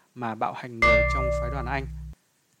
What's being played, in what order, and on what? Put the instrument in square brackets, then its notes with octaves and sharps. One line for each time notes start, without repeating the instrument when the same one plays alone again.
[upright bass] B1 D#3 [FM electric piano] D5 [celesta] C7